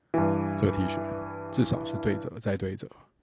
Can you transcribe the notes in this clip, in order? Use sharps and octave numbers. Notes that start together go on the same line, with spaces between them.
G2 E3